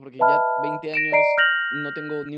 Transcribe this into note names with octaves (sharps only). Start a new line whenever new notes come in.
B4 D#5 E5 A5 B5 F6
A#6 D7 E7
D5 D#5 A#5 C7 D7
F6 G6 A#6 F7 F#7